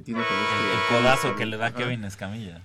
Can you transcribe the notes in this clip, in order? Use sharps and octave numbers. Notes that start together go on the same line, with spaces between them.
E4 A#4 B4 C#5 C#6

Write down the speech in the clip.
tiene con este. El, codazo que le da. Kevin Escamilla.